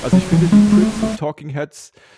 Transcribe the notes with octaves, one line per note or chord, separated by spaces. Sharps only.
F#3
E3
G#3
G#3
A3
A3